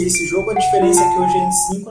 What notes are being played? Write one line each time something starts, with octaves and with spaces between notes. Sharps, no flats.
D7
F#5
F4
A5
G#5